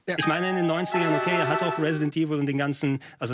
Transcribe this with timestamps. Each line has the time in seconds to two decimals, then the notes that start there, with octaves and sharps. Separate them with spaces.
0.19 D#5 G5 G#5
0.92 F#4 G4 E5 A5 E6